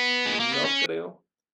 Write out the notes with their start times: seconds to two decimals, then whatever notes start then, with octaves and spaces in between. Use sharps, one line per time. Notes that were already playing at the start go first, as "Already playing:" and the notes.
Already playing: B3
0.26 G#3
0.40 A#3
0.52 B3
0.65 C#4